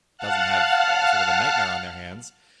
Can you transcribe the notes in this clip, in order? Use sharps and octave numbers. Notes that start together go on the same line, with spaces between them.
F5 F#5 A5 F6 F#6